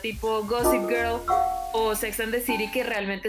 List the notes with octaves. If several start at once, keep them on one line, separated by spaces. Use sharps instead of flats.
C#4 F4 A4 D#5 A5 D6
A4
G#4 F5 F#5 C#6 E6
C#4 A5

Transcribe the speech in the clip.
tipo Gossip Girl o Sex and the City que realmente